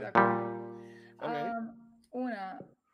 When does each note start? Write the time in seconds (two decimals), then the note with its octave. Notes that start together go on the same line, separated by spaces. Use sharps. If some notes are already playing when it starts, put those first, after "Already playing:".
0.15 A#2 G3